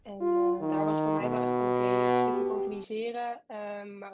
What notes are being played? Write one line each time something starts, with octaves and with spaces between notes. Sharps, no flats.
F4
D#3
B2
G4